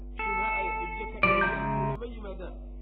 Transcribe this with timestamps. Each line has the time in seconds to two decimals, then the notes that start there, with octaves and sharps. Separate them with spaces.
0.19 A4
1.23 F3 G3 D5
1.41 C#3 G#3 E5 A#5 G6